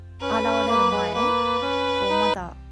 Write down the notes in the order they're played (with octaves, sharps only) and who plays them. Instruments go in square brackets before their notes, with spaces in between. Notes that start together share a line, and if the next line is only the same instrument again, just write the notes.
[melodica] C#4 [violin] B4
[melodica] C#4
A#3
G#3
[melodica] A#3 [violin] B4
[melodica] C#4
D#4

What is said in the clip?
現れる前こうまだ